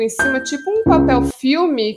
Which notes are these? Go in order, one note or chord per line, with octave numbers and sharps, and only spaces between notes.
G6
C#2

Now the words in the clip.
em cima, tipo um papel filme